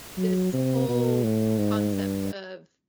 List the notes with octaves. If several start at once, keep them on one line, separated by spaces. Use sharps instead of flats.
F#3
C3
B2
A2
G#2
G2